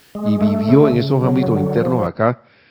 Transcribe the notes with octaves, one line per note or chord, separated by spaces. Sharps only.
G#3
A3
C#3
C#3
F#3
D3
F3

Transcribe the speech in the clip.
y vivió en esos ámbitos internos acá,